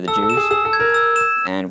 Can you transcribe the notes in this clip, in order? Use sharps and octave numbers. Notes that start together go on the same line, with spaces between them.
A4 E6
A4
E7
G#4
G#4 E6
A4
G#6
A#4
E6
E7